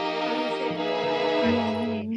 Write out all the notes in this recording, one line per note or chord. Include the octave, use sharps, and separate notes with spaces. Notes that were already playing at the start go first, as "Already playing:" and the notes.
Already playing: A#3 D#4 G4 A#4 D#5
A#3 D#4 G#4 B4 E5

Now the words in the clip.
完成度が高いし、うんうん